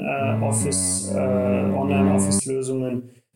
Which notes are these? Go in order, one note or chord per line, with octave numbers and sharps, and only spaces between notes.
A2
F#2
G2
G2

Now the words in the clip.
äh, Office, Online-Office-Lösungen